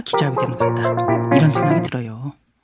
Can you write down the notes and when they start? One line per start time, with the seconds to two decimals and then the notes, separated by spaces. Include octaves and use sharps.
0.13 F3 G4 A#4
0.36 G#4 C5
0.60 A#2 A#4 C#5
0.84 C5 E5
0.97 F4
1.08 A#2 E4 G4
1.31 C#4 F4
1.55 F3 G4
1.62 F4
1.70 E4